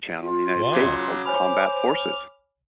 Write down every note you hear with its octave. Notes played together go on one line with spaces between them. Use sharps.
F4
C#3 F#3 D6
C5 C#5 G#5 B5 F6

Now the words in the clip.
Channel in the United Wow. States called Combat Forces.